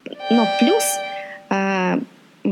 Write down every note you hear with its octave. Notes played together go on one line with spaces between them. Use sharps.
D5 G5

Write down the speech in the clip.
Но плюс э,